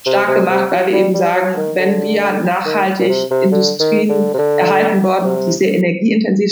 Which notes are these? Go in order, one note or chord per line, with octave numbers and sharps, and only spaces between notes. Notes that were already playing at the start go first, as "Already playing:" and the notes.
C3
C3
C3
F#3
G3
G3
F#3
D#3
D3
D#3
A#2
C3
C3
D3
D#3
D3
C3
D3
C3